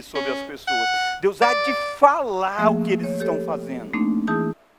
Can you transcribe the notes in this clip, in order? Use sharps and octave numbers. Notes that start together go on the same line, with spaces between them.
C#4
F#5
D5
F3 A3 A#3 G#4 E5
C#5
G4 A4 C#5
A3 A#3 C4 D4 D#4
E3 E4 G#4 A5 D#6 G6